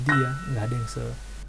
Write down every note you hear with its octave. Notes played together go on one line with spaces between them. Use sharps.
E6 F#6 A#6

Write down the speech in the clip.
dia nggak ada yang se